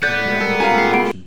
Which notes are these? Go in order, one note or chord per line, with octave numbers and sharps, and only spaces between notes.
B3 A4 D5 F#6 G6 A6
G3 G#3 G4
A4 A#4
C#4 F4 G4 F5 G#5 A#5
A3 G#4 A#4 C7
B3 F#4 F#5 B5 D7